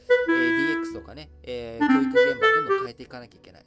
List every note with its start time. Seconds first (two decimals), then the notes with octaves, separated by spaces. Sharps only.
0.10 B4
0.28 E4
1.81 D4
1.89 C4
2.16 B4
2.42 A4
2.70 G4